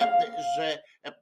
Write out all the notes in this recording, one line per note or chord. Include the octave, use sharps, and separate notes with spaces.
F5